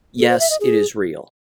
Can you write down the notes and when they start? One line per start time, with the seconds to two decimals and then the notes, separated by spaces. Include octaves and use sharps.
0.19 A4
0.29 C5
0.40 E5
0.50 D#5
0.60 G#4